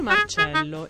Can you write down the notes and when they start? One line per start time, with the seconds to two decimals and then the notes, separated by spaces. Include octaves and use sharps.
0.10 F#4
0.15 G#4
0.38 G#4
0.54 D#4